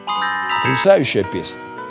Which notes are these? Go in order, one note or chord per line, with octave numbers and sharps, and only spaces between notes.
G#5 B5 C6 D#6 C7
E6 G6 A6 A#6
A#5 B5 D#6 E6 B6 F7
A#5 G6 G#6 C7 C#7 E7